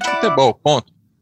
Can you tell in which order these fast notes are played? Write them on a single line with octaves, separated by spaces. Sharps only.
F#5 E4 D5